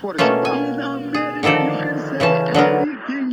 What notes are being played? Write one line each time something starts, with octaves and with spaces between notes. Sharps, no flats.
B2 A3 A#3 C#4 F4
G#5
G#4
D3 D#3 F3 A4 D5
C#3 E3 C#4 A5
D3 F#3 B3 A#4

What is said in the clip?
what it's about. In America, you can say anything